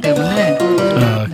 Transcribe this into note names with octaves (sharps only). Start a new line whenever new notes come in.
D4
B3
D#5
F4
G3
F#4